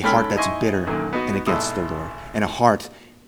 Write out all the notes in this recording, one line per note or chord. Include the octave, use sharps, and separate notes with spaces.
G#2 C#4 A4 G5 B5 F6
D#4 E4 D#5 G#5 C6 C#6
F#2 A#2 D3 D#3
B3 D#4 F#4
G#1 B2 E4 A4 D#6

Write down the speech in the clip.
heart that's bitter and against the Lord, and a heart